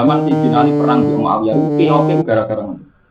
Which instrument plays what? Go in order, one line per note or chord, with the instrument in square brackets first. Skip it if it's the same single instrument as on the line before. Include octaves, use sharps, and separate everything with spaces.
[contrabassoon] D#3
D#3
D3
D#3
D3
D#3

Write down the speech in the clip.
Zaman si Binali perang di Muawiyah itu keoke gara-gara